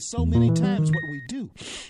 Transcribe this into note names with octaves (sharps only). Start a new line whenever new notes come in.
E2
A#2
E3
G3
D#3
A#6